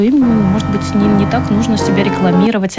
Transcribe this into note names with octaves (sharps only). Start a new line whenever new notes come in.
F#1 F2 D#3 C4
F#1 F2 D#3
C#3 F#3 C4 D#4 A#4
A4
C#4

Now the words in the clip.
им, может быть, не, не так нужно себя рекламировать.